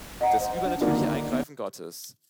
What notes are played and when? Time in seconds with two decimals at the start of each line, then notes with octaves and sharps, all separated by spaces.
0.21 D#5 F#5 A#5
0.39 C5
0.64 D4
0.81 D3 D#3 A#3 D#4
1.29 B3